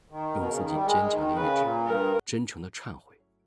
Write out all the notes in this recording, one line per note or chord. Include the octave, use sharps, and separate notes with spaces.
D#3
B2 A#4
C#3
D#3
G3
G#3 A#4
D#3
C#3 B4
A#2
G2 A#4